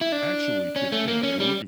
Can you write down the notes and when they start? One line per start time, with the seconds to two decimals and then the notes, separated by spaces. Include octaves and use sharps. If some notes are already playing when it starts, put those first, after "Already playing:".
0.01 E4
0.12 D4
0.76 C#4
0.92 A3
1.08 A#3
1.23 C#4
1.40 G3